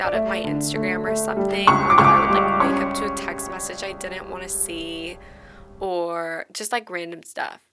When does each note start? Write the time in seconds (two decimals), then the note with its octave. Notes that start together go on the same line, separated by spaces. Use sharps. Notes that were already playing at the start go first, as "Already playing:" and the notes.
0.05 D5
0.13 A3 E5
0.44 D3
0.75 A3
1.06 A3
1.37 G3
1.67 C#2 C#6
1.90 D6
1.98 C#2 C#6
2.05 D6
2.29 G3
2.60 C#4 C#6